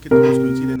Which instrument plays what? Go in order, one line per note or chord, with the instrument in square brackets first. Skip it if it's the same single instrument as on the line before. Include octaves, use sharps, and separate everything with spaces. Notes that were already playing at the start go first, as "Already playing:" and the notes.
[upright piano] C3 A#4